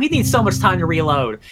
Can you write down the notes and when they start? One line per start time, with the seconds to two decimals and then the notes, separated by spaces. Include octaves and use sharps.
0.11 E2 G#2 C3 G3 C4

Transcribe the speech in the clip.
He needs so much time to reload.